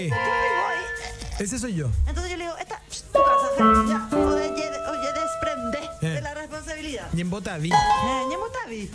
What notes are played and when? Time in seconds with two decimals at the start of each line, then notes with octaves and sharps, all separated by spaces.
0.11 A#3 A#4 C5 G#5 B5 A6
3.15 C#5
3.59 A3
4.12 D4 G4 E5
7.71 G#5 B5
7.90 C5